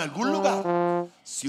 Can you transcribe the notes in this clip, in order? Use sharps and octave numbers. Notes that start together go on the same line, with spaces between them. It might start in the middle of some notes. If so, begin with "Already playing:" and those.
G3
F3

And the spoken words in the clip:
algún lugar, si